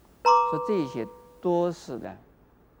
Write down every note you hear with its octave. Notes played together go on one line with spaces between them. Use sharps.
B4 A#5 C6 D6